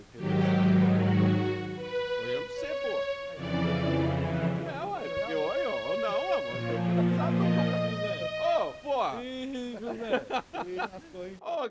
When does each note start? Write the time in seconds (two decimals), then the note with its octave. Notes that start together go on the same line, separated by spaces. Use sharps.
0.16 G#2 D#3 F#3 G4
0.96 F#4
1.76 B4
2.55 C#5
3.34 F2 C#3 E3 D5
4.93 C#5
6.53 A#2 F3
7.32 D#5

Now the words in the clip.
hipnotizado agora. Olhando pra você, pô. Aí, ó. Ué, ué, ué. Tanta coisa É, boa ué, porque olha. olha, ó. Não, amor, tô hipnotizado no que o cara. Ih, José. Ô, porra! Ih, José. Ih, lascou, hein? Ô,